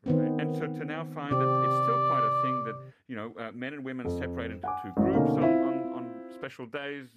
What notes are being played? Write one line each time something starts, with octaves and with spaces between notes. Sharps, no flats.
D#3 B3 C4
C3 C4 G4 D5
F2
F#5 G#5 D6
A1 F#2 F#3
B2 D3 A#3 C#4 D#4
C4 E4 F4